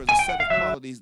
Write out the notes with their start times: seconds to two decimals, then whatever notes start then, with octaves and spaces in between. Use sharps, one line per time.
0.09 G#5
0.19 G5
0.29 F#5
0.40 F5
0.50 F#3 E5